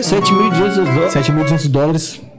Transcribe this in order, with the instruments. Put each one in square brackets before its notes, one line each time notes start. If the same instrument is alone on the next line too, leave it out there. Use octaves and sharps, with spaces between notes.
[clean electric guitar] D3 D#3 F3
[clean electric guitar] B2 F#3 [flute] C#6
[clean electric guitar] C#4 [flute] F#5
[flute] E4 [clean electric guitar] C5
[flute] C#5